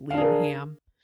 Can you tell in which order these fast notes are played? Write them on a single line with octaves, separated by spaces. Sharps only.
F5 D4 G#4 A#4